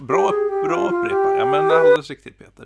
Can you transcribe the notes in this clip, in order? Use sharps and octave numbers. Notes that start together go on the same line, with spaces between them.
G4
G#4
G4
F4
F4
G4
B4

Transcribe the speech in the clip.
Bra, bra upprepa. Ja, men alldeles riktigt Peter.